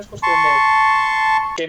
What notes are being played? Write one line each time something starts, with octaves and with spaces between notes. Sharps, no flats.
A5 C6 C#6